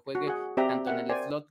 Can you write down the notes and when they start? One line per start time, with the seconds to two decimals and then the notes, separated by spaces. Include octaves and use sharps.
0.15 F#4
0.27 G#4 F#5
0.57 C4 G4 D5 E5 G5 A#5
0.87 A#4 E5 F#5
1.09 C5 D5 G5 G#5